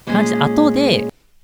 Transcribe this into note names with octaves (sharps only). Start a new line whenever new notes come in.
A#2 G#3 C#4